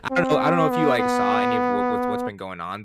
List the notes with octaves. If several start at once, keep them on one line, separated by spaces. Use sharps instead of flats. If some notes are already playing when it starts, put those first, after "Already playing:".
C4
B3
B3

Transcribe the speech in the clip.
I don't know. I don't know if you like saw any of what, what's what's been going on,